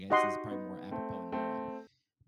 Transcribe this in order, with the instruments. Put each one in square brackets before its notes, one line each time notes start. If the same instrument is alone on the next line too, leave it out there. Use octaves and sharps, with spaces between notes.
[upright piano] D#4 F#4 [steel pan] G4 D#5 F#5 C6
[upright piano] B3 D#4
A3 C4
A3 C4